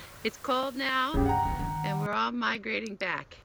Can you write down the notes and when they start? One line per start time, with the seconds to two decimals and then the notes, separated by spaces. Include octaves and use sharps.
1.14 D2 G2 C#3 G4
1.26 F#5 G5 A#5
1.45 E2
1.59 D#3